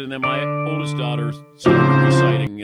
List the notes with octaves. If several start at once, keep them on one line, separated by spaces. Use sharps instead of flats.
D3 D5
A1 C#3 F3 C4 D#4 C5 D6